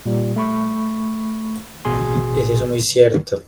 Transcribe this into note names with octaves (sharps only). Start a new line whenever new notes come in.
A#2 G3
A3 B5 C#6
A1 B2 G#4 G#5 C6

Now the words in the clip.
Es eso muy cierto.